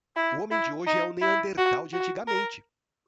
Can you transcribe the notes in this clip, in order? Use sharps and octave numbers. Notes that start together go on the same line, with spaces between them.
E4
E4
D#4
E4
F#4
F#4
A#4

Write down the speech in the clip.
O homem de hoje é o Neandertal de antigamente.